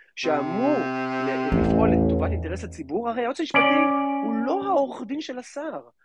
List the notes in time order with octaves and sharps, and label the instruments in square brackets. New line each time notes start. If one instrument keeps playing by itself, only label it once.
[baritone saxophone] C3
[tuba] A1 [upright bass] E2
[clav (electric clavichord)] C#4 D5